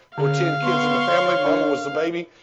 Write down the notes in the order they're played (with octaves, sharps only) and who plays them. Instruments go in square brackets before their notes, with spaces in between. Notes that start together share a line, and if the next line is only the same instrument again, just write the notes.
[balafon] D3 G#4 [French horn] C#4 [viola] F5
[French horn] B3 [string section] C6 C#6
[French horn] C#5
[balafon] D4 A#4